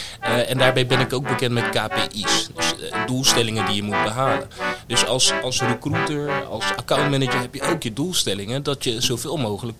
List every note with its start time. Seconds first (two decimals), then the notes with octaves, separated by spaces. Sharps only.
0.22 B2 A3 D4 G4
0.56 G3 C#4 E4 G4
0.90 A2 E3 G3 D4 F#4
1.23 A2 F#3 B3
1.57 A2 G3 D4 G4
1.90 G3 C#4 F#4
2.23 E3 A3 C#4 G4
2.57 E3 B3 D4
2.91 F#3 A3 E4
3.24 A2 E3 B3
3.58 F#3 C#4 G4
3.91 A2 E3 B3 E4 G4
4.25 C#3 G3 C#4
4.58 F#3 B3 D4 F#4
4.91 G3 B3 D4 G4
5.25 G3 C#4 E4
5.59 B2 A3 C#4 G4
5.92 C#3 G3 B3 E4 G4
6.26 C#3 G3 C#4
6.59 G3 D4 G4
6.93 A2 G3 B3 E4
7.26 B2 G3 B3 F#4
7.60 C#3 F#3 A3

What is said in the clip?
en daarbij ben ik ook bekend met KPI's, dus doelstellingen die je moet behalen. Dus als, als recruiter, als accountmanager heb je ook je doelstellingen dat je zoveel mogelijk